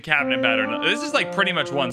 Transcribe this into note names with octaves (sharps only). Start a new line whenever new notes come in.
C4
D4
F3
F3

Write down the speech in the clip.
Cabinet Battle. This is like pretty much one